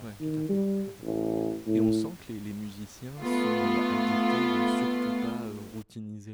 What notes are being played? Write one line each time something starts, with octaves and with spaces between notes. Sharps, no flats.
D#3
G3
A1
A2
A3 B3 F4